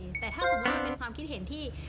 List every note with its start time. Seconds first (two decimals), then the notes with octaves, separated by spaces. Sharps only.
0.15 C#7
0.42 C5 F5
0.66 B3 C4 D4